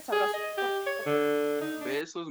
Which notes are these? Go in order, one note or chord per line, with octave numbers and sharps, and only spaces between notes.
G#4
D#5
G4
C#5
D3
D#4
D4